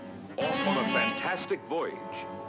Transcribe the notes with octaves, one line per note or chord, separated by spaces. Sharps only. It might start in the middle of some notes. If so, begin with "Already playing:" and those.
C4
C#4
G3
A3
C#4